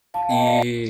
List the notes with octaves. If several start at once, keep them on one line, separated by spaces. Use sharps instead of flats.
F5 A5
D#5 G5
D5 F5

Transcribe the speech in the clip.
E.